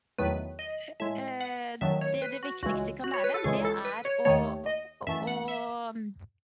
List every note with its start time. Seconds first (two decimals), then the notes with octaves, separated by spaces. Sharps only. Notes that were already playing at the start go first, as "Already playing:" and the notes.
0.18 E2 D#3 F#3 A3 B4
0.59 D#5
1.00 A2 G#3 E5
1.41 F#5
1.81 F#2 D#3 F#3 A3 E5
2.01 C#5
2.22 B4
2.43 F#4
2.63 C#2 C#3 E3 G#3 F#4
3.04 F#4
3.14 C#5
3.24 B4
3.34 A4
3.44 C#2 C#3 E3 G#3 G#4
3.65 A4
3.85 B4
4.05 C#5
4.25 D#2 D#3 A3 C#5
4.66 D#5
5.07 F#2 E3 A3 E5
5.27 F#5
5.48 E5